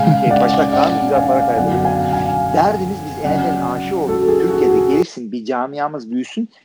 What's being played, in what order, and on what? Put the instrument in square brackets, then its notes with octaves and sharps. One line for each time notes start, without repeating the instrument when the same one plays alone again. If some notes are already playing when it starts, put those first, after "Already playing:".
Already playing: [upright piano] C#3 G#3 C#4 F5 G#5
D5 F#5
D5 F#5
F5 G#5
F#2 D3 F#3 B3 D5 F#5
F5 G#5
F5 G#5
C#3 F#3 C#4 D5 F#5
F#4 A4
G#4
F#4
G#4